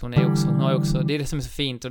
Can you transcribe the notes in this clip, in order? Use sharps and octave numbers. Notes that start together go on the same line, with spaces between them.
D3 E3 G3